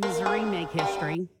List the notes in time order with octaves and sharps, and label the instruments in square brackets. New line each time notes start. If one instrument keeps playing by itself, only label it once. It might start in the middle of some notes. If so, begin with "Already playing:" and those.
[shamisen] A#3
G#4
G3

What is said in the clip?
Missouri make history.